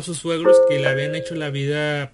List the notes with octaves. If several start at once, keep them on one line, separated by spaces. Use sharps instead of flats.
E4 G#4 C5
D5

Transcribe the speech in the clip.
a sus suegros que le habían hecho la vida